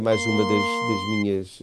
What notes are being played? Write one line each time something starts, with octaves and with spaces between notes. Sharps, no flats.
A#3 C6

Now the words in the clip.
mais uma das, das minhas